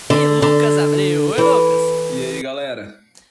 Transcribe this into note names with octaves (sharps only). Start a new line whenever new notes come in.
D3
D3
E3